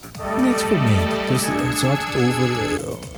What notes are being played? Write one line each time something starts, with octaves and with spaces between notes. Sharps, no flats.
G3 A3 A4 D5 D#5
D4 G#4 E6 G#6 C#7